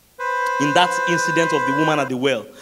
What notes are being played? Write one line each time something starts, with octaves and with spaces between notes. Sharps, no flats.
B4 C5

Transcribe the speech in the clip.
in that incident of the woman at the well,